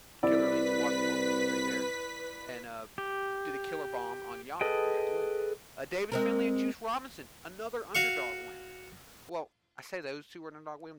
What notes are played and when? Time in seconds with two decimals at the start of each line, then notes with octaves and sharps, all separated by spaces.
0.23 C2 E4 B4 D5 B6
2.98 G4
4.61 G#4 A4 B4 D#5 G5
6.12 G#3 C4 A#4
7.95 F#4 F5 C#6